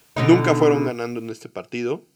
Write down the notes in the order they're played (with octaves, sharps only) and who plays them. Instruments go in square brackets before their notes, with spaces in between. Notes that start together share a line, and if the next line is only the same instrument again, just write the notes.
[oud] B2 D3 D#4